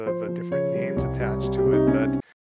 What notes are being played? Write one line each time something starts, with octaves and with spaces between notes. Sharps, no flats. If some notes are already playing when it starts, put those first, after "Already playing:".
F3 C5
F3
C#3 C#5
G3
C2
G3
G3
G4
C3
D#4
C3 C#4